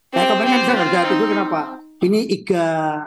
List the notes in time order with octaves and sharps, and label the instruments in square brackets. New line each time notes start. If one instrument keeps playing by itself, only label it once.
[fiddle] C4 [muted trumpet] G4
[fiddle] C4
[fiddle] C4 [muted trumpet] F4
[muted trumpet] C4 [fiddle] D#4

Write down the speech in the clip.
Eh kemarin kan saya nggak bisa tidur kenapa? Ini Iga